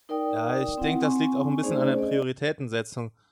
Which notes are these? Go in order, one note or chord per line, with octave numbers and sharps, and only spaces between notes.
D#4 A#4 D5 G5 D#6
C4 E4 F#5
C4 G#5 C#6
A3 C#4 D#4 G#4 C5 D5
D5 D#5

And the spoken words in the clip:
Ja, ich denke, das liegt auch ein bisschen an der Prioritätensetzung.